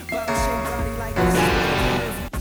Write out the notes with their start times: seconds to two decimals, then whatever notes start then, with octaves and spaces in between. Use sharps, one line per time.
0.09 E5 C7
0.28 C#3 A#3
1.16 A#1 F#2 F3 B4
1.35 B2 D3 G3 F4 G#5